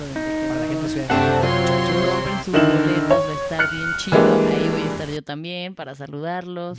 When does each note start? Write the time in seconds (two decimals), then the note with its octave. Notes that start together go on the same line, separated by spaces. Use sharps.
0.16 D#4
1.10 F#2 C3 A3 C4 D4 F#5 A5
1.42 F#3 F4 C#5 C6
2.53 D3 D#3 D#4 E4 E7 F#7
3.11 C#5
3.59 F6 F#6 C#7
4.12 E3 G3 G#3 A#3 D4